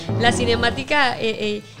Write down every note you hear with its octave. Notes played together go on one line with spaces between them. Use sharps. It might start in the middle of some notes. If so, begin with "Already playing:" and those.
Already playing: E3
A2 G3
F#2 F#3
F#2 G3
E2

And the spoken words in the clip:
la cinemática eh, eh,